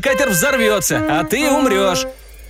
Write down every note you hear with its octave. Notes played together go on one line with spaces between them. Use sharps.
C5
D#4
C4